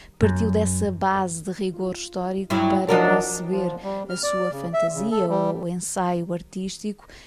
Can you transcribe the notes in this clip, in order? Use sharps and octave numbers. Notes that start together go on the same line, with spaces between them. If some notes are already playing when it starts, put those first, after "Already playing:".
F#2
G2 F#3 E4
F3 F#3 D4 D#4 F4 A#4
F3
G3
F6
D5
C#3
E5
C#3
A4
G3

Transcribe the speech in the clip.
partiu dessa base de rigor histórico para conceber a sua fantasia ou ensaio artístico